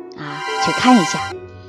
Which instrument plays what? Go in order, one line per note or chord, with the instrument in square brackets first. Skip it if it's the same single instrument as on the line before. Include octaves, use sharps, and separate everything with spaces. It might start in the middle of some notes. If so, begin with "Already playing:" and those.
[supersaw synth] G5 B5 C6 F6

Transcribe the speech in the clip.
啊去看一下。